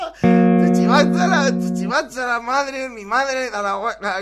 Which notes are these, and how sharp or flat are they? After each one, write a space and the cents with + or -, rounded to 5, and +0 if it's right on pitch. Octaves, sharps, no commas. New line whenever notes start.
F#3 -30 A#3 +15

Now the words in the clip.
Te chivaste a la, te chivaste a la madre, mi madre, a la abuela.